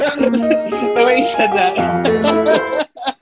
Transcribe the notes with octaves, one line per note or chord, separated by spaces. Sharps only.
A#3
D#4
G#4
A#4
F5
G#5
G4
F2
A3
E4
C5